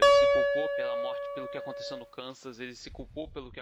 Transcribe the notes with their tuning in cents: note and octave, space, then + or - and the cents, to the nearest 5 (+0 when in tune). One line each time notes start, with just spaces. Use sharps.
C#5 +40